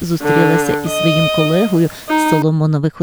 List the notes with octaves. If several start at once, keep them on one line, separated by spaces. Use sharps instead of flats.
D3
D#5
D#4